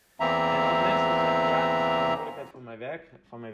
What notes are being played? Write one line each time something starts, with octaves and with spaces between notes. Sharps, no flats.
E2 E3 A#3 C4 E5 A#5